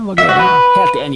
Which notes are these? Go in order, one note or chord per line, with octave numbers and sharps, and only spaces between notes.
E5
F#4
B4